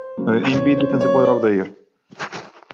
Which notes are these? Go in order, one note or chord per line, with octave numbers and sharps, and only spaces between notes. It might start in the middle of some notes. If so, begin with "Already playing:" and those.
Already playing: C5
C#3 F#3 A#3
E2 C#5
C5
C#3 F#3 A#3
C#5
D5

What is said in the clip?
Uh, Embiid Defensive Player of the Year.